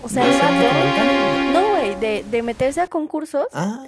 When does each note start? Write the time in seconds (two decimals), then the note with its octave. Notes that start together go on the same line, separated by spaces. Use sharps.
0.19 C#4 F4 G4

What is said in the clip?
O sea, el vato. No, güey, de, de meterse a concursos ah.